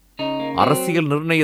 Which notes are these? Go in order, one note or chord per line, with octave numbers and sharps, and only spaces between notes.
C#3 D#4
A#3
F#3 C4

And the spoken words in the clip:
அரசியல் நிர்ணய